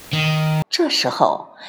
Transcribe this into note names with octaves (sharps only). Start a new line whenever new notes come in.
D#3